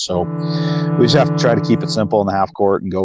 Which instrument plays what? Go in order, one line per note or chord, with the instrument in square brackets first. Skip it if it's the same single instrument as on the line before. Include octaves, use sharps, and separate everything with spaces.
[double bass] D3 E3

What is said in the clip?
So we just have to try to keep it simple in the half court and go